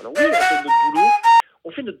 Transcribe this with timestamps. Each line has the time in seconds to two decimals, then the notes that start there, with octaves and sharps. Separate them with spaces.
0.16 D5
0.24 D#5
0.32 F5
0.40 F#5
0.68 A#5
0.96 G#5
1.24 A#5